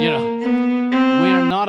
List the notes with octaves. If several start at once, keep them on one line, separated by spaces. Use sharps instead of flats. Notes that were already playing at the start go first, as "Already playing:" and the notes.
Already playing: A#3
B3
C4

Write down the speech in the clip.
you know, we're not